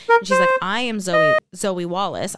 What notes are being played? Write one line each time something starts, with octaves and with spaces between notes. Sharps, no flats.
A#4
C5
D#5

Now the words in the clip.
And she's like, I am Zoe, Zoe Wallace.